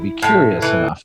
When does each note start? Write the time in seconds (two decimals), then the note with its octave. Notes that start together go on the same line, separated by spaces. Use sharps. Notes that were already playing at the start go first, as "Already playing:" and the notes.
Already playing: E4
0.22 A2
0.62 E3